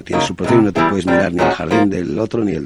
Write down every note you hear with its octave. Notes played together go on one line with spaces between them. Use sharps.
C#3 F#3 A#3 D#4
C3 E3 G#3
E3 G3 B3 E4 G#4
A#2 G3 C4
A#2 F3 G#3 C#4 F#4
F3 A#3